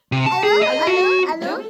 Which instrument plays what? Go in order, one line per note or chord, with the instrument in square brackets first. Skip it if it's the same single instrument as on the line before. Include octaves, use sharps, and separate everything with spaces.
[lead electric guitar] C3
A5
G#4
D#5
F#4